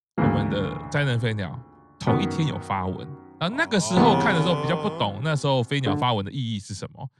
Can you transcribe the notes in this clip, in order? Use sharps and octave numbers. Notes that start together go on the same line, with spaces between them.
D2 C#3 E3 A#3
F#2 D#3 B3
C2 C3 E3 B3
D3